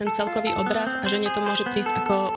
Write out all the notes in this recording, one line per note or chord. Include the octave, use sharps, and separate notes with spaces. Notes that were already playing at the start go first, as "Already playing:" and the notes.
A4
F4
A4
B3
C4
C5
G#4
C5
B3
A4
A4